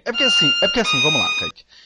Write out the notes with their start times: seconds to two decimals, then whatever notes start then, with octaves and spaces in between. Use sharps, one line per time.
0.15 F6
0.85 D#6